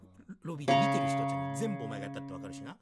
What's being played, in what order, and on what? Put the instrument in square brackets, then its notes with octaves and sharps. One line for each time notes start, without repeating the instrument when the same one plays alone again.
[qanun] C#3 A#5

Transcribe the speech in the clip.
ロビーで見てる人たちに全部お前がやったってわかるしな。